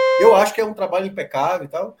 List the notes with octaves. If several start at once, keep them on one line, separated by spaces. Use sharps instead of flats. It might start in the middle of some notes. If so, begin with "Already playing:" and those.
Already playing: C5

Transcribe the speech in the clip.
eu acho que é um trabalho impecável e tal.